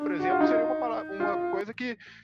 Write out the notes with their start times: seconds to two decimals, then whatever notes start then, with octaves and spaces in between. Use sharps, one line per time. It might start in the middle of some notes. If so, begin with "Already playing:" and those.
Already playing: D4
0.19 F#4
0.30 F4
0.40 D#4
1.20 F4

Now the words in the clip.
por exemplo, seria uma, uma coisa que